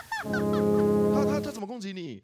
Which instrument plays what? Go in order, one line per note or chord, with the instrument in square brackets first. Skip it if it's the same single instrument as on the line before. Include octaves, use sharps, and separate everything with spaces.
[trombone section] F2 G#2 C#3 G#3